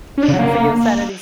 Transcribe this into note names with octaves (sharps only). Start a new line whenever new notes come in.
C#4
D4
C#3
F#3
A#3